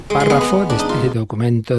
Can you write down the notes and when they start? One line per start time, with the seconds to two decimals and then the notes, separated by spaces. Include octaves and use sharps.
0.10 G#3
0.20 G#3
0.30 B3
0.41 B3
0.70 D4
0.79 D#4
0.89 F4